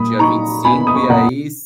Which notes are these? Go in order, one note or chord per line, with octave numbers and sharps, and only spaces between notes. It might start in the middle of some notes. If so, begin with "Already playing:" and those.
Already playing: A#2 B5 D#6
D#4 A#5 C#6
B3 G#5 B5
D#6
C#6
B5
A#2 F#5 A#5